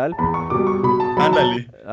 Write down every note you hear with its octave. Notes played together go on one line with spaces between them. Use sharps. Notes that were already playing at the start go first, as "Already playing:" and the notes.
A5
E2 B5
C#6
B2 G3 D6
C#6
B2 B5
A5
F#3 B5
A5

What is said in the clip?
Alp. Ándale.